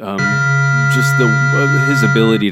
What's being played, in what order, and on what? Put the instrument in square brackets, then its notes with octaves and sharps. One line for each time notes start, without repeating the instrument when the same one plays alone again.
[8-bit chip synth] C#3 F6 B6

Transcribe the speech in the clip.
um, just the his ability